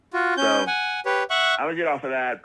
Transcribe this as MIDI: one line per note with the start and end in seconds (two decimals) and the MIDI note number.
0.13 0.34 65
0.13 0.34 66
0.37 0.64 61
0.37 0.64 91
0.67 1.00 78
0.67 1.00 80
1.05 1.23 67
1.05 1.23 71
1.05 1.23 73
1.30 1.55 76
1.30 1.55 78
1.30 1.55 85
1.30 1.55 90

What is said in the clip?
So I would get off of that.